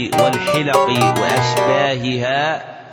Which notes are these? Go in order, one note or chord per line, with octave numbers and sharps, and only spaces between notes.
D#3
D5
F#3
D5
F#3
G3 C#5
B2
G4
A#3
G4
B2
G3 F#4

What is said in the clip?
والحلق وأشباهها